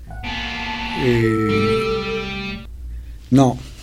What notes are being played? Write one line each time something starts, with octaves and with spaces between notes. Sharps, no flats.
G#1 F#5
A#2 B3 A5
A4
C3 F#3 G3 A3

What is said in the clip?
Eh, no,